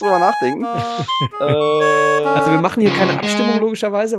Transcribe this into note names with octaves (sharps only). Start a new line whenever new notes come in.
G#5
A#3
C6
G#4
C#6
C#5
C#4
C#3 F3
G#3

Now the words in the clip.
drüber nachdenken. äh, also wir machen hier keine Abstimmung logischerweise,